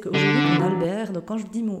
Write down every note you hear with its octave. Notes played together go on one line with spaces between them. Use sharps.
D3 D4
E3
F#3